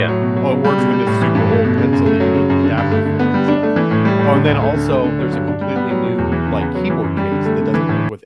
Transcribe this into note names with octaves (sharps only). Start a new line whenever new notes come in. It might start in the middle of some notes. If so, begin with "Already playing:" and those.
Already playing: A2
F#3
B2
F#3
C#3
G3
B2
G3
A2
E3
G2
A3
B2
C#3
F#2
A3
F#3
C#3
F#2
D3
G2
A3
D3
B3
G3
D4
A3
E3
A2
G3
A2
D3
D2
A3
D3
A3
D3
F#3
G2
D4
G3
B3
F#3
B2
E2
E3
C#3
B3
F#3
E3
F#2
G3
D3
A3
D3
E3
A2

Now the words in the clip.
Yeah. oh it works with this super old pencil that you need an adapter for and stuff. Oh and then also there's a completely new like keyboard case that doesn't work with